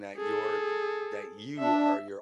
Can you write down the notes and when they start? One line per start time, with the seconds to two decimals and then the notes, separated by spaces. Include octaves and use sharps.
0.17 G#4 A4
1.59 D4 E5